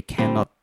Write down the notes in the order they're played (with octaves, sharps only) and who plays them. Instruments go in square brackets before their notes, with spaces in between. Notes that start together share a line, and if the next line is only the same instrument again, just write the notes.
[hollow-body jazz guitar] D3 G3 C4